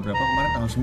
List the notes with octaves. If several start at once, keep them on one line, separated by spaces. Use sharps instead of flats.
A#5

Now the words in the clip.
berapa kemarin? Tanggal 9